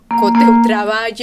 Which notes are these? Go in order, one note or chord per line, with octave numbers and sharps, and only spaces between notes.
A#3
A#3